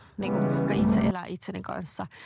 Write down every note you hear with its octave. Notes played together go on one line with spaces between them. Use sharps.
C#3 E3 G3 G#3 B3
A1 F#2 C3 G3 A3